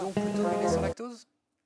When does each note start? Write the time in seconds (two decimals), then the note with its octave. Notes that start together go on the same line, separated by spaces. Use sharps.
0.17 G#3
0.34 G#3
0.43 F3
0.52 G#3
0.62 F3
0.69 E2 E3